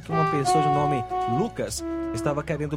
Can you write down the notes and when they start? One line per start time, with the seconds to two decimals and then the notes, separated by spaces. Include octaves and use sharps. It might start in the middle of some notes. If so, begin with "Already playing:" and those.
0.11 G4
0.45 F#4
1.11 F#4
1.78 E4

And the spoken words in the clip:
que uma pessoa de nome Lucas estava querendo